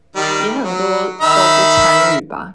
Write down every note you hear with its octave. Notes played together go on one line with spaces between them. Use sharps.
D#3 G3
F#3
D#3 E5 B5